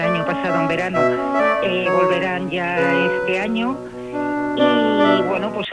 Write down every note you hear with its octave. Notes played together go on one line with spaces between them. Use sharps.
A3 D5
C#4
C#4 E5
B2
B2 E5
C#4
E5
A3 D5
B2
F#3 C#5
C#3
C#3
C#3
C#3 B4
F#3
F#3
F#3
B2
B2
D4
B2
D4 D5
B2
D5
B2 E5
G#3